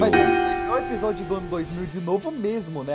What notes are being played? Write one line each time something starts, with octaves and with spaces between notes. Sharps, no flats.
F4 G4 F#5 G6 A#6 D#7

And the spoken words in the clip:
Mas, é- mas é o episódio do ano 2000 de novo mesmo, né?